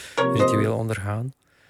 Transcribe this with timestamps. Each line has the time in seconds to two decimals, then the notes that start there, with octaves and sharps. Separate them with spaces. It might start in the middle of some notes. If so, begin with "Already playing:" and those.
0.17 C3 F3 A#3 A#4 C#5
0.39 C5 D#5